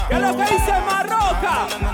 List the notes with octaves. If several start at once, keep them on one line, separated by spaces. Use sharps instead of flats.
B3
A5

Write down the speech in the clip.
¿Qué es lo que dice Marroca?